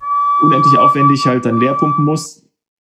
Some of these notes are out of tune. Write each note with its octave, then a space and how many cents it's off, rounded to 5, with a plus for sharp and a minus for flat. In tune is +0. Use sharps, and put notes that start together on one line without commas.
D6 -35
D6 -25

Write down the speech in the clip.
unendlich aufwendig halt dann leer pumpen muss,